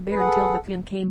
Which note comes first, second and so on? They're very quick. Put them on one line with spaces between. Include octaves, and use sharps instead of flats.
B4 G#4 F#5 A4